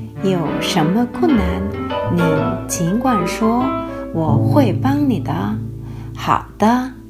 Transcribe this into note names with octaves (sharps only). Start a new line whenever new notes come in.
D3 C#4
F#3 G#3 D4 D#4 A4 B4
B3
G2 D#3 C#4 G#4 G#5 C6
C4
B4 D5 D#5 A5 B5
E4 A#4 C#5 D#5 A5
B2 D3 B3 E5
C#5
C5
D#6
G3
C6
E4
C#5
C2 A2 C#3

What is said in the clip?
有什么困难您尽管说，我会帮你的。好的，